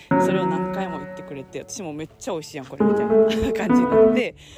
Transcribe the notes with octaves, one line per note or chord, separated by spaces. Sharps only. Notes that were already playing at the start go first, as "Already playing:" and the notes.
F#3
G#3
A3
B3
A3